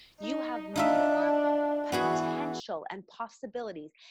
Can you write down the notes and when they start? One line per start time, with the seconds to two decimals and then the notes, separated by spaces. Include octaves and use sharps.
0.21 D#4
0.76 D4 D#4 F4 E5
1.92 E3 B3 F#4 G#4